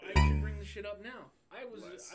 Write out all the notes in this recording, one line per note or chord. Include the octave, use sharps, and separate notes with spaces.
D2 A#5 B5 D7 D#7